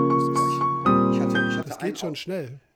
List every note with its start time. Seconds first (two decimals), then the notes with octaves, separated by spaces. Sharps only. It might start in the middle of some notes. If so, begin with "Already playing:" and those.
Already playing: C#3 F3 A#3 C#6
0.10 C#6
0.36 C#6
0.61 C#6
0.85 A#2 G3 C4 D#6
1.35 G6